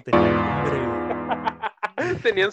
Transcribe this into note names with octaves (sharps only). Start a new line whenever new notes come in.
E2 G#2 B3 F4 D5 C#6